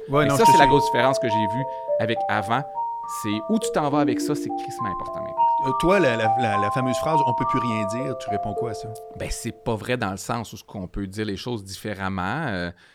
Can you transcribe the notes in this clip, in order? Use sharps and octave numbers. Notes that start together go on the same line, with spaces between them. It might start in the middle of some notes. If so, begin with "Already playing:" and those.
Already playing: A4
E5
A#5
A4
E5
A#5
C5
D5
G5
A4
A#5
D6
E5
A#4
D4
F4
G5
C6
E5
A#5
D6
E5
G5
C6
E5
A#5
D6
E5
C5
F5
A4